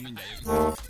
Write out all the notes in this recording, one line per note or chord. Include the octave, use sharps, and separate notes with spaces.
D#2 D#3 A3